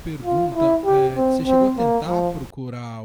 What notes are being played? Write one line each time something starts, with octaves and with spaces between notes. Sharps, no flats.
F4
E4
G4
C4
C4
A#3
F3